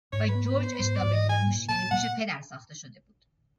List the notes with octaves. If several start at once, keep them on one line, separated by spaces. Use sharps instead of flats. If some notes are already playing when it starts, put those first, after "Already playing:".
G#2 C#5
B4
B3
B4
B3
C5
B4
G#2 C5
D5
G#2
D#5
E3
G#5
A#2
A#2 A5
A#2 F#5